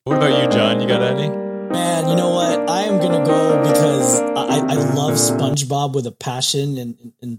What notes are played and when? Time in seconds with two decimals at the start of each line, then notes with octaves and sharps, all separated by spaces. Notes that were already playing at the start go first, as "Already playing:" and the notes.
0.11 C4 D#4
0.30 A#3 D4
0.50 G#3 C4
0.90 G3 A#3
1.70 C4 D#4
2.03 C4
2.09 A#3 D4
2.41 D#4
2.49 A#3 D4
2.89 D4
3.00 C4
3.10 A#3 D4
3.29 C4 D#4
3.49 A#3 D4
3.62 D#4
3.69 A#3 D4
3.89 D4
4.00 C4
4.13 A#3 D4
4.49 C3 D#3
4.62 C3
4.75 A#2
4.89 C3
5.08 A#2 D3
5.28 C3